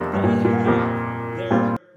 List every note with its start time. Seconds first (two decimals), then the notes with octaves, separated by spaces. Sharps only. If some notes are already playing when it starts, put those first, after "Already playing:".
Already playing: F2 C3 A#3 D4
0.13 G2
0.24 A#2
0.45 A#2
0.66 F2 F3 A#3 G4
1.51 G2 A#2 G3 C4 F4